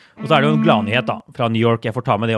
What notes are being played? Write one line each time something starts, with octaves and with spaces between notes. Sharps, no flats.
A3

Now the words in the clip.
Og så er det jo en gladnyhet fra New York, jeg får ta med det